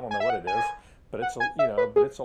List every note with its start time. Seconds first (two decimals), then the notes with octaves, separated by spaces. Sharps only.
0.11 G#5
0.20 E5
0.30 F#5
0.47 G#5
1.22 F#5
1.40 G#5
1.59 E5
1.78 B4
1.96 G#4